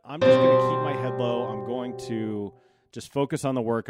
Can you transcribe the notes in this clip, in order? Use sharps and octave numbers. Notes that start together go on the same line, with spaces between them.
B2 G3 C4 C5